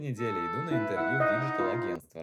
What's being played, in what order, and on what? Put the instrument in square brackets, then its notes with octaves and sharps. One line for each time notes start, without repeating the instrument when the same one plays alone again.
[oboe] A4
[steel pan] E4 [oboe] B4
[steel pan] E5 [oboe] F#5
[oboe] D#4 [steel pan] D#5
[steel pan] F4